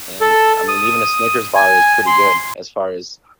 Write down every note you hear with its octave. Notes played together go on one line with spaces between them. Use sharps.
A4
D#6
G#5
C6